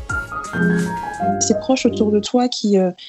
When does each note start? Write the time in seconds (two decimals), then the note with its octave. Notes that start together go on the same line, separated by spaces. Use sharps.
0.10 F6
0.32 D#6
0.53 F2 C3 F3 G#3 G6
0.70 G#6
0.86 A#5
1.03 G#5
1.19 G2 G3 C#4 F4 F5
1.52 D#5
1.85 G2 G3 C#4 F4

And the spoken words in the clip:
assez proches autour de toi qui, euh,